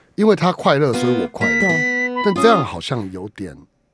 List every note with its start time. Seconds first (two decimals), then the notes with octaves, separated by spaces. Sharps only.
0.93 A#3 B3 F4
1.41 A#3 B6
1.69 B3
2.15 B5
2.36 C#4 F4 D#6